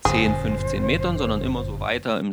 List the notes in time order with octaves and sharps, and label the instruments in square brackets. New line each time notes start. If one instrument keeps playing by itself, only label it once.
[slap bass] G1 F#2 A#2 [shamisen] G#4 [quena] C5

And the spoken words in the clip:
10, 15 Metern, sondern immer so weiter im